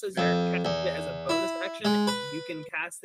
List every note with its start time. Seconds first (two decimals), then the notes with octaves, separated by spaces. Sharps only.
0.18 F2
0.65 E2
1.29 E4
1.85 G#3
2.07 B4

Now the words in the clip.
says fair. you can cast it as a bonus action, you can cast